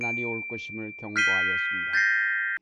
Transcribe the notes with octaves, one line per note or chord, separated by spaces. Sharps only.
D7
F6 G6 B6 C7 D#7 G7
G6 A6 A#6 C7